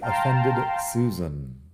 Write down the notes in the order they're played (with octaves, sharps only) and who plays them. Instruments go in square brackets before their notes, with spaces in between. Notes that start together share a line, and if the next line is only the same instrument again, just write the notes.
[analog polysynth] F5 G5 A5 A#5 C6